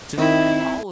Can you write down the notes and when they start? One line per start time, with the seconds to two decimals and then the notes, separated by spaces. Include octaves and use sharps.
0.18 D#3 C4 E4